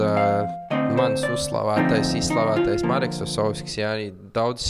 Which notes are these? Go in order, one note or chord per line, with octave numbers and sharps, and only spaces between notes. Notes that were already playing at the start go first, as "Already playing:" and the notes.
Already playing: F3 A3 C4
F5
D3 A3 C4 D#5
C5
D5
D3 F3 A3 C4 D#4
D#4
F4
D3 F3 A#3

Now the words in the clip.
uh, mans uzslavētais, izslavētais Marks Osovskis, jā, arī daudz